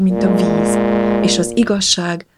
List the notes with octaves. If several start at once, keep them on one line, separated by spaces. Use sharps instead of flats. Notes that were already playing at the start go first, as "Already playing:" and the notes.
A#2 G#3